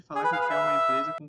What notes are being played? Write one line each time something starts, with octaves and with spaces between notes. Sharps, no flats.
G#4
B4
F5
B4
E5